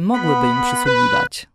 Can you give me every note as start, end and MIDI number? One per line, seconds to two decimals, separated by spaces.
0.14 0.82 59
0.14 0.82 83
0.86 1.25 71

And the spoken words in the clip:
mogłyby im przysługiwać.